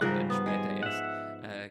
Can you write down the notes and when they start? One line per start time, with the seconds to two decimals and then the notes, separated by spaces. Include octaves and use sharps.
0.01 G#2 C#3 F3 G3 A#4 A#5 F#6
0.30 B3
0.46 G#3 G#5
0.83 E5 F#5